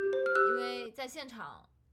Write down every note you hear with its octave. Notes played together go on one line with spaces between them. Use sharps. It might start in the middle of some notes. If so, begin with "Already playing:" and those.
Already playing: G4 G6
C5
F6
G4 E6 F#6